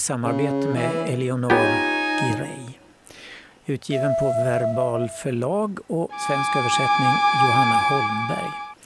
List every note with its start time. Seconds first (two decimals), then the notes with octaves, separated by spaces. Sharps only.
0.25 C#3
0.75 E3
1.50 B3 D#4 F4 G4 C#5 G#5
3.92 E5
6.16 G#5 D6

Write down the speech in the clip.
samarbete med Eleonore Girey. Utgiven på Verbal förlag och svensk översättning Johanna Holmberg.